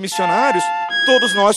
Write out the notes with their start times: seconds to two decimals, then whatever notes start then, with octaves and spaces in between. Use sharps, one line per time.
0.14 F5 A5
0.91 G#6